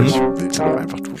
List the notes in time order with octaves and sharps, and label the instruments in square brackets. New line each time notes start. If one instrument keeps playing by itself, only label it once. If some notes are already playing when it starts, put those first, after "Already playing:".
Already playing: [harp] G3 C#4 G4
[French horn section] C3
C3 D#3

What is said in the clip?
aber ich will es halt auch einfach tun.